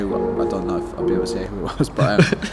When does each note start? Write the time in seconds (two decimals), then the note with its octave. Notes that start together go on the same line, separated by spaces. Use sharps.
0.10 G#2 F#3 A#3 G#4
0.23 A#4
0.36 F4 G#4
0.99 F#2 F3 A#3 F#4 A#4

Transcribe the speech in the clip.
Who, I don't know if I'll be able to say who it was, but um,